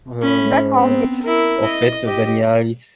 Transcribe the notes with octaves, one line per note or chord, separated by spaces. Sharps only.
C#4 B5
B3 C4
E4 A#4
D#5
G4 D#5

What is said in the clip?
Euh, D'accord, ok. En fait, Vanilla Ice.